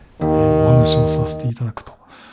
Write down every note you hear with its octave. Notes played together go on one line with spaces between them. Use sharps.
D#2 D#3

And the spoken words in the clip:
えー、お話をさせていただくと、